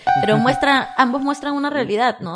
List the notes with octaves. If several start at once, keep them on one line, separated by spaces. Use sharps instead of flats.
F#5 G5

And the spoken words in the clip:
Pero muestra, ambos muestran una realidad, ¿no?